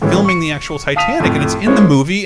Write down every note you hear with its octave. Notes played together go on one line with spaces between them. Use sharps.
A2 E3 G#3 C#4
C#6 C#7
F5 A5 D#6 B6 D#7 F7
F2 A2
G#3 A#3 C#4 E4 C5 C#5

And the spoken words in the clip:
filming the actual Titanic, and it's in the movie.